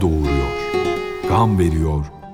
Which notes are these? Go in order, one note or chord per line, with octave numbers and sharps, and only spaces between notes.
F4 G#4
F#4
F4
F#4
F#4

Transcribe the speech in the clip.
doğuruyor. Gam veriyor,